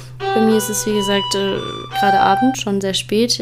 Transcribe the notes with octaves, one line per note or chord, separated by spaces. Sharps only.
G4
B4
B5
D6
G5